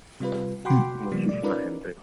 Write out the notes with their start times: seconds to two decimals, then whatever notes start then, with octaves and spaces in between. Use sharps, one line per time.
0.20 C3 G3 F4 B4
0.65 F#4 F#5 G5 B5 C6 D6
1.12 C#3 F3 G3 A#3 B3
1.29 B2 A3 D5
1.43 C#4 D#4 F4 A#4 B4 D5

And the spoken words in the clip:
Muchísima gente.